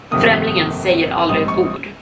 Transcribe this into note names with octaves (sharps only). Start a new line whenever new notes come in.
G1 F2 C3 D#3 A#3 D#6
A#1 G#2 G3 C4 D#4 D#6
C#6